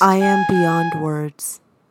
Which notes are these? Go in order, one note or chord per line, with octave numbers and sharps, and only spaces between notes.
G#5
G#5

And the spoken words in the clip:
I am beyond words.